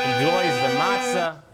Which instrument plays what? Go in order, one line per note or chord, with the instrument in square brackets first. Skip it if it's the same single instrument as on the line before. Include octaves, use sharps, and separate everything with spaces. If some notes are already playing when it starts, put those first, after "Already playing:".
Already playing: [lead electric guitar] B3 [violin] G5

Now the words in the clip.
enjoys the matzah.